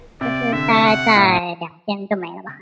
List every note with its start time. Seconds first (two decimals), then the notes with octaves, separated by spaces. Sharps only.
0.21 C3 D5
0.53 D3 E5
0.68 C3
0.85 F#5
1.16 A2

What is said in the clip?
就是大概在两天就没了吧。